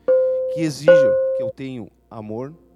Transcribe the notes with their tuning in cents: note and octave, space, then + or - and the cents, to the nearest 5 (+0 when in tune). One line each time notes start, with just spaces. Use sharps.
C5 -20
C5 +15